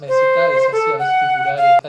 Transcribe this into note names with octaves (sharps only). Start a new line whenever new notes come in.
C5
A4
F#5
F5